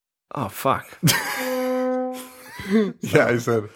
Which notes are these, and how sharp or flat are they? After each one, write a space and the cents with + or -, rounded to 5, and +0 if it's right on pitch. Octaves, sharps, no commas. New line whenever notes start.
C4 -45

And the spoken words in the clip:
Oh fuck. Yeah, I said.